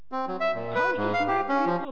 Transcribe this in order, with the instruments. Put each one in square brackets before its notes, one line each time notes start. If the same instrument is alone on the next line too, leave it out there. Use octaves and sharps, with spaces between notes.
[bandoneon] C4
F#3
E5
A#2
B4
G#2
F5
G4
C#4
F3